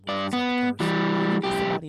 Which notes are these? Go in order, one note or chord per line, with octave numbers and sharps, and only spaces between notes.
G2 D5
B3
E3 G3
B1 G4